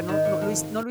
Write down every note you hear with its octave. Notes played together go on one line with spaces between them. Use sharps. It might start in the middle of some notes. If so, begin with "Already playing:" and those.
Already playing: G#2
D#3
C3
F2